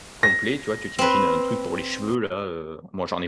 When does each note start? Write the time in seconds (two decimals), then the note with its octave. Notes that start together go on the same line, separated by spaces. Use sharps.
0.23 A#6
0.99 C4 B4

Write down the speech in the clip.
complet, tu vois, tu t'imagines un truc pour les cheveux, là, euh, moi j'en ai